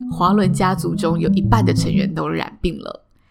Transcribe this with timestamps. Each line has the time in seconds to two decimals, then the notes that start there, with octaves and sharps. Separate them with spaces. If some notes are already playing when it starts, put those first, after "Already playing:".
Already playing: B3
0.11 E3
0.27 G#3
0.44 C#3
0.60 C#3
0.77 E3
0.94 G#3
1.10 E3
1.27 G3
1.44 A2
1.61 C4
1.77 E3
1.94 G3